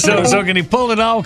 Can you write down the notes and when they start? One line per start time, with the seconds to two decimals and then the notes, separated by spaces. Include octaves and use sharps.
0.04 D#4
0.11 A4
0.18 F3
0.25 B3
0.31 G4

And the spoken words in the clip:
So, different- so can he pull it off?